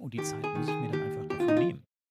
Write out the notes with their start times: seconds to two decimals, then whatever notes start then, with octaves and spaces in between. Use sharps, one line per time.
0.17 D#3 G4
0.44 G#4
0.55 D#3
0.68 G#4
0.92 D#2 G4
1.30 D#2 G4
1.40 F4
1.48 D#4
1.57 F4